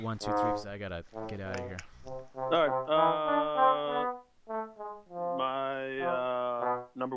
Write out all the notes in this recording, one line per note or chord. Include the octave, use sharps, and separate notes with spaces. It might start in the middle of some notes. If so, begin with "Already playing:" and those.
G#2
A2
B2
C3
C3
C3
E3
D4
C4
B3
A3
G#3
F3
F3
B2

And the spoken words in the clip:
one, two, three, because I gotta get out of here. All right. Uh, my uh, number